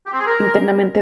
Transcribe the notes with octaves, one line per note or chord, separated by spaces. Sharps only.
G4
C4
G#4
A#4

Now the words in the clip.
internamente.